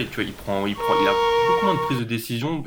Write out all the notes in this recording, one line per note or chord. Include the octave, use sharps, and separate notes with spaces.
A#4 C#6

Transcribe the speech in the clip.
Et, tu vois, il, prend, il, prend, il a beaucoup moins de prise de décision.